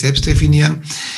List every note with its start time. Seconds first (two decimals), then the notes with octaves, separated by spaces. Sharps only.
0.17 B2
0.24 C#3
0.30 A2
0.36 F#2
0.42 F2